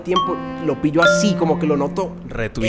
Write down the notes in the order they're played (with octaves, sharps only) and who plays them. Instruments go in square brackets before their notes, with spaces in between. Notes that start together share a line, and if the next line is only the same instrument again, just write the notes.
[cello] E3 C4 [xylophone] C#6
[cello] F3 [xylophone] D5 F6